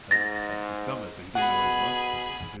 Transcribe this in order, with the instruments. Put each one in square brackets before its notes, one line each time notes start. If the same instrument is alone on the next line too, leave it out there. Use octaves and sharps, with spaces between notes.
[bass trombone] G#2 [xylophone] A6 A#6
[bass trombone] B2 [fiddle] G#4 B5 [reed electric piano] F#5